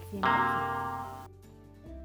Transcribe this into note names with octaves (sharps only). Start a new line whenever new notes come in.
C3 A#3